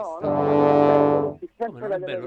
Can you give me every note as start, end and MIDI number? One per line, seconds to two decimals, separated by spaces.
0.23 1.30 40
0.23 1.30 43
0.23 1.30 50